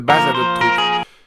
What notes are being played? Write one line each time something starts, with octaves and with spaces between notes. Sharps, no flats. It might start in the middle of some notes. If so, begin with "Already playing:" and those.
F3 A#3 A#4
C5
A#4
G#4